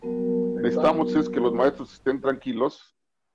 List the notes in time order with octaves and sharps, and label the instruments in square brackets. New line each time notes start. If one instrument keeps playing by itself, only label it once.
[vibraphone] F#3 G3 B3 F#4 A#4 A5